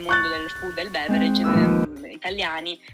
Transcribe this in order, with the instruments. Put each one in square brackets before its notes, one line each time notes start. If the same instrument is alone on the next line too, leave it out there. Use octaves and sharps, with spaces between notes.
[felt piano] C#6 F#6 A6
[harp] G#3 C4
D#2 B4 E6
[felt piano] F3